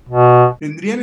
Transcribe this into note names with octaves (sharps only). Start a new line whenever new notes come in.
B2